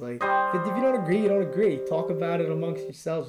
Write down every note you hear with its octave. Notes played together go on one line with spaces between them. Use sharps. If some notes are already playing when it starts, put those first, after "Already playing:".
G3 C5 D#5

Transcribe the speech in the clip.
Like if, it, if you don't agree, you don't agree. Talk about it amongst yourselves.